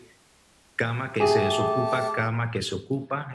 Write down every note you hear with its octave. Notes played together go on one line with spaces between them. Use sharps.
A3 G4 G#4 A5